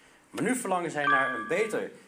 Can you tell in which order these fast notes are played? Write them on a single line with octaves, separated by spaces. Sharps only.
G6 D6 G#6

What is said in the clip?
Maar nu verlangen zij naar een beter,